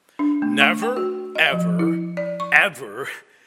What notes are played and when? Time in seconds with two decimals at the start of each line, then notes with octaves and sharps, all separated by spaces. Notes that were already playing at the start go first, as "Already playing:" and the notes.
0.19 D4
0.42 A3
0.61 C#6
0.82 G5
0.97 F#4
1.35 D#5
1.52 F3
1.79 E4
2.17 D5
2.40 C#6